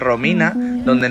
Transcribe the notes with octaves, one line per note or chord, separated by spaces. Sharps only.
A3
B3
B3